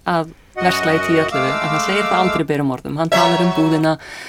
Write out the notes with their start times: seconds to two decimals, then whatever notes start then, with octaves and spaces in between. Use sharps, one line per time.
0.57 F#2 F#4 D#5 F#5
1.32 G#3 A3 F5 D6 E6
3.12 F#3 C#5 E5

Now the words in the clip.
að versla í tíu öllu en hann segir það aldrei byrjum orðum, hann talar um búðina